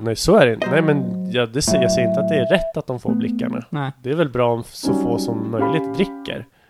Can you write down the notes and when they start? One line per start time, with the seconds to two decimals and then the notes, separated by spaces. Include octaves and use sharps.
0.62 F#3 C5 D#5
1.68 A2 F#3 E5
3.08 A3 B3
4.83 F#3 G3 C#4 D#4
5.58 C#4 G4 F5 B5